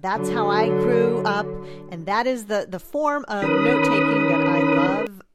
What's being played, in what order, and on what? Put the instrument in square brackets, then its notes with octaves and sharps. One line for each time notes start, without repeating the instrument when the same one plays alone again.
[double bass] D3 F#3
[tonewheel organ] D#3 C#4 A#4 B4 B5 D#6